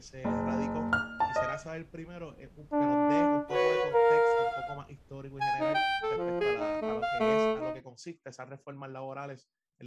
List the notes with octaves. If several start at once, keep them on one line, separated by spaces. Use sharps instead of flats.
F#1
F6
A5
D#5
D4
F#4 B4 C#5
A#4 F5
G#5
D#4
G5
A4
F3
G#4
D#4
A3
F5
A3
D#4